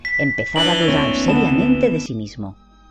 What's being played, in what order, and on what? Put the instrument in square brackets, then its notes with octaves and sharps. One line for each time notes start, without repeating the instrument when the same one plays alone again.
[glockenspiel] B6
[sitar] E3 D4 [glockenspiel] F#7
[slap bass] D2 A#3 C4 [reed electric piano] C#5
[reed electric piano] D3 B3 [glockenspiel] A5 E7